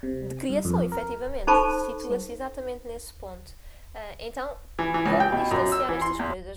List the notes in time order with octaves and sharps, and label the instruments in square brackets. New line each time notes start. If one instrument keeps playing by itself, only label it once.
[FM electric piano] C3
G2
F2
A#4
[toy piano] D#4 A4 C5 A5 B5 C#6
[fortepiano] E3
E3
C#2
G5
B2
F#2
E6
E3
C6
E2